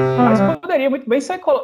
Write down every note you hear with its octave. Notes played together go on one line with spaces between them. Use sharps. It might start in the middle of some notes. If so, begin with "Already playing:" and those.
Already playing: C3
B3
A3
G3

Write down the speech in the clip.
mas poderia muito bem ser